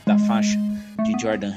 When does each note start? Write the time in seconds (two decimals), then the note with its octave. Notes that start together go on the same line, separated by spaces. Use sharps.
0.07 G#3
0.99 A3
1.14 B3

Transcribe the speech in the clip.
da faixa de Jordan